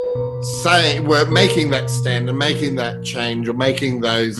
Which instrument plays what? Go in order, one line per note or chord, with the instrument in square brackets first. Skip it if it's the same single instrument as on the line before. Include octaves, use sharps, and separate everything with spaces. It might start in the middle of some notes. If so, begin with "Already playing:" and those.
Already playing: [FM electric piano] B4
B2
B2
B2
B2 A#4
B2
F3
F3
A#2
F3
A#2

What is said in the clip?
saying were making that stand and making that change or making those